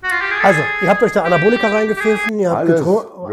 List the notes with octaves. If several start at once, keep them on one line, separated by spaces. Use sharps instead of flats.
F#4
F4
G4
G#4
A4
G#4
G4
G4
G#4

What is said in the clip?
also, ihr habt euch da Anabolika reingepfiffen, ihr habt Alles, getrunken.